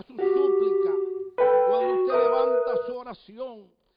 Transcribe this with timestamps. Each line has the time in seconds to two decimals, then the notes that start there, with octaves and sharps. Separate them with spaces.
0.19 F#4 G4
1.38 A4 B4 G5
1.80 F#4
2.10 A#4 B4 E5 D#6